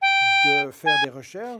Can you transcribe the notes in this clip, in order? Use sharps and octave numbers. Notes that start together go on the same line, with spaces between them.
G5
G#5